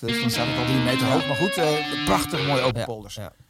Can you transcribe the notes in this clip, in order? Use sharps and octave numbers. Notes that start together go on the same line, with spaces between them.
A#3
A#3 D#4
C4 C6
C#5
D4 F#5
F#4 A#4